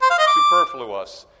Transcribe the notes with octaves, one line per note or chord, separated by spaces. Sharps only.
C5
F5
D#5
D6